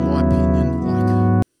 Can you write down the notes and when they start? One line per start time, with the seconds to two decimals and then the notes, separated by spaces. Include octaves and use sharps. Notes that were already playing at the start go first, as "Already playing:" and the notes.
Already playing: D#2 C#3 F#3 B3 E4
0.80 G#2 F#3 B3 F#4